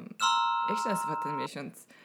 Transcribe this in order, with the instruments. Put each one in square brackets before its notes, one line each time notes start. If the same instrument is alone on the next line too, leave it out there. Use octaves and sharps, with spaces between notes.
[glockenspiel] A#5 C6 E6 F6 E7